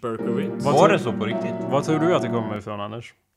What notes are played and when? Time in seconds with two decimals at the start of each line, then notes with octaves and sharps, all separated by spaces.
0.19 A#2 G3 A#4
0.47 A#2 G3
0.70 F#4
0.75 A#2 G3 G4
1.03 A#2 G3
1.31 A#2 F#3 E5
1.59 A#2 F#3
1.88 A#2 F#3 F#5
2.01 E5
2.16 A#2 F#3